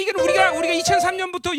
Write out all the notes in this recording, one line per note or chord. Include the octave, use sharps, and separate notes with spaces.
C5
D5
E5
F5